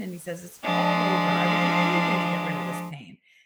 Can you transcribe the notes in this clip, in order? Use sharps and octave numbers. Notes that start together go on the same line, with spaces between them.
F3 G#3 D4